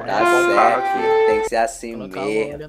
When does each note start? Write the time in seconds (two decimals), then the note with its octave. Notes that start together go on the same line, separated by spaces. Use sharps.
0.19 F4
0.60 G4
0.99 A4